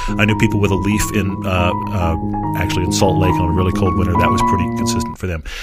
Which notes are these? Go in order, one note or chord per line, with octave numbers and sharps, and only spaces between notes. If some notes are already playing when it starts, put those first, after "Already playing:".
Already playing: B5
G#2
G#2 A#5
E3
A#5
G#2 B5
E3 B5
C#6
G#2
B5
G#2
G#2 A#5
B5
G#2
A#5
G#2 G#5
G#2
G#5
D#3 A#5
D#3
A#5
G#2
G#5
D#3
B5
D#3 A#5
G#2
C#6
G#2
C#6
G#2
A#2 B5
C#6
A#2 B5
A#2
A#2